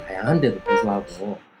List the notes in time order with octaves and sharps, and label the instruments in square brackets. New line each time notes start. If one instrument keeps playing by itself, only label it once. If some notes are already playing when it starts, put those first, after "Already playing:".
Already playing: [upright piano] D5
D5
[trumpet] A#4 [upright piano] C5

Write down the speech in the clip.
다양한데도 불구하고